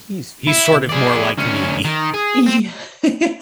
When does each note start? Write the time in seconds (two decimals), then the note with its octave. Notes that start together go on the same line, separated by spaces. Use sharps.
0.47 E4
0.89 G#4 D5
1.37 D2 C#4
1.85 D#3
2.14 G#4
2.47 C4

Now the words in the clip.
He's He's sort of more like me. Yeah.